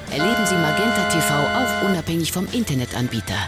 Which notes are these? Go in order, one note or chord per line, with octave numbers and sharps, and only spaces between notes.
G#3 F5 F#6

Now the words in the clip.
Erleben Sie Magenta TV auch unabhängig vom Internetanbieter.